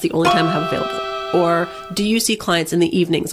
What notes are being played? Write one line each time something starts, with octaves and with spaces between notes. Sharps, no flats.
F4 G4 E5 C6 C#6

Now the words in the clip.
the only time I have available. Or do you see clients in the evenings?